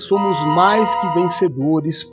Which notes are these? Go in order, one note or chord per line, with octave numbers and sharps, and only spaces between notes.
F5 A#5 B5 D#6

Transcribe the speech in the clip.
somos mais que vencedores